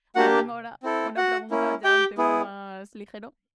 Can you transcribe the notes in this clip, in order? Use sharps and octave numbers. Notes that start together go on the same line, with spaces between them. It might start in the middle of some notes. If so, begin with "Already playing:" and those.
A#3 D4 F#4 G4 F#5
C4 E4 A4
F#4 F#5
A#3 C#4 E4
G4 G5
B3 E4 G#4